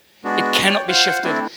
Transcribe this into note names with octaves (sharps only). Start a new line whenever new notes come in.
G#3 B3 D4 F#4
C#5 D5 G5
F4 C5 F5 F#5
A3 C4 D4 E4